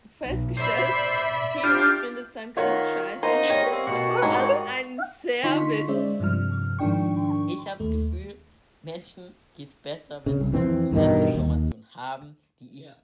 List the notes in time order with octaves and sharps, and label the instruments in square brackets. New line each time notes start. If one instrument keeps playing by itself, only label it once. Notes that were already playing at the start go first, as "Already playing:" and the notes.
[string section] B1
[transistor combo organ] C5 [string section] D5 E5 B5
[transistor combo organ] D4 F4 G4
[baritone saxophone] D#3 [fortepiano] F4 C#5 F#5
[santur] A#3 B3 [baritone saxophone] D#4 [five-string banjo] C5
[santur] G3 F5 C#6 [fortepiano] C#5
[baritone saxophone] C4
[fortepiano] B2 [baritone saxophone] F#4
[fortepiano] G#2 [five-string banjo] D#3 D4 C#5 [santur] A#5 D#6
[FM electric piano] D3 D#4 F4 C6 C#6 B6
G#3 C#4 C5 D5 E5
G2 C3 F3 F6
G#2 D#3 F3 D4 G5 C#6
D#2 A3
[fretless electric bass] C#3
C2
F2 E3 C4
E2 G2 B2 D#3
D#2